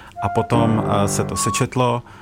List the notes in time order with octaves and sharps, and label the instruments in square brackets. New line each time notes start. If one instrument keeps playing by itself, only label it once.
[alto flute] F5
[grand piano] G1 [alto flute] D4
[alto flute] G4
C#6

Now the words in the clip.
a potom se to sečetlo,